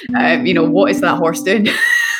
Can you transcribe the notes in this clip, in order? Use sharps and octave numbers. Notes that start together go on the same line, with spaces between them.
B3
D4
C4